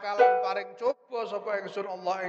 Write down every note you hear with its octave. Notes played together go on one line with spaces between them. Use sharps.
A4 B4 E5 F#5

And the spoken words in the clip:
kalan paring coba sapa ingsun Allah